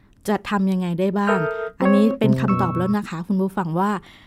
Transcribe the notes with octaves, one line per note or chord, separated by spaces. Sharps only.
A4 A#4 E5 D#6 F6 G6
C4 C#5
C3
F#2 B2 C#6 E6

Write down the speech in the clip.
จะทำยังไงได้บ้างอันนี้เป็นคำตอบแล้วนะคะ คุณผู้ฟังว่า